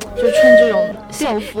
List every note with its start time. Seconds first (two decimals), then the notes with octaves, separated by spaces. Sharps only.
0.16 B4
0.25 D5
0.34 D#5